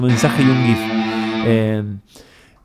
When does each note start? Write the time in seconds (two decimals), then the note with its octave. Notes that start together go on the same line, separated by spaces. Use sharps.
0.09 A2
0.16 A#2
0.36 A2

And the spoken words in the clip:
mensaje Young Gif. Eh,